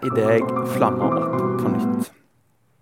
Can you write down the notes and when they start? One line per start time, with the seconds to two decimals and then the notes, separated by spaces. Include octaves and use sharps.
0.03 E6
0.10 B2 A3 C4 D6
0.26 D6
0.40 B2 A3 C4 C6
0.56 D6
0.71 B2 G3 C4
0.87 D6
1.01 E3 A3 C4 C6
1.12 D6
1.22 D6
1.32 B2 G3 B3 C6
1.62 A2 G3 B3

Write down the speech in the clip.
i deg flamme opp på nytt.